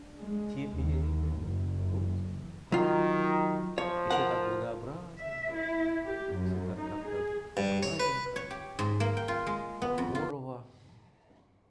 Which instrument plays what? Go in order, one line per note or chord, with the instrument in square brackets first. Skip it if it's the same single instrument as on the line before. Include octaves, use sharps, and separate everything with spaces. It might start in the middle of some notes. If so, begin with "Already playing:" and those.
[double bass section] G#3
D#2
F#1
[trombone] D#3 [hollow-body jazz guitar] F#3 F4
[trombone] F3 [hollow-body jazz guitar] C#5
[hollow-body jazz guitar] A#4 F#5
[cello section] E5
E4
G4
F#2
D#4
G#4
[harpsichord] G2
C#5
B4
[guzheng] C#5
G4
G#2
A#3
G5
F4
G#3
B3
F2
F4